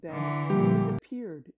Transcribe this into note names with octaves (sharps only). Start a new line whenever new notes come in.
D3 E3
A#2 F3 G3 A#3 G4